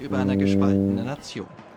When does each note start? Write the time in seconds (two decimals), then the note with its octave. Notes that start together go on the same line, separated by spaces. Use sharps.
0.11 G2